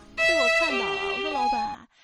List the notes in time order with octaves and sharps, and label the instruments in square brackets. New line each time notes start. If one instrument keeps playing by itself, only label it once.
[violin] E5
G4
G#5